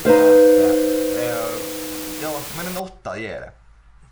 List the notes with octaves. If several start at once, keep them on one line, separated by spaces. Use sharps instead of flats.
D#4 B4 C5 F5